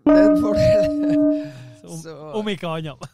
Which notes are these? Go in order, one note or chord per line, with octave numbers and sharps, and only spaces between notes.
D4 D#5